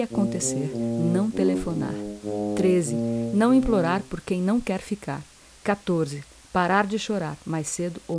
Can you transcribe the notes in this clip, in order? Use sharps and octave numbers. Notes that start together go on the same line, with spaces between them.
A#2
C3
A#2
F#2
G#2
G#2
A#2
C3